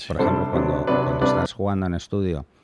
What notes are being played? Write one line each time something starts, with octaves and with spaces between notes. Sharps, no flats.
C3 G3 D4 A4 C5
C3 F#3 B3 D4
C3 F#3 B3 D4 B4 D5
C3 G3 D4 B4 D5